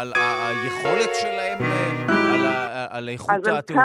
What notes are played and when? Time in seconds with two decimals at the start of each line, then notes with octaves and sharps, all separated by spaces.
0.15 F#4 B4 D6 D#6 G#6 D#7
0.85 A4 A#4 C#5 F5
1.60 B2 D#3 D4
2.08 G#2 F#3 G#3 E4 G4 F#6